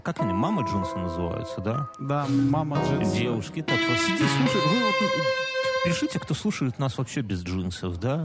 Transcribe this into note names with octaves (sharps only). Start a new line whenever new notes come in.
E4
C5
D#6
B2 C#4
D#2
G#1 E2 D#3 F#3 D#4
E4
C#3
C5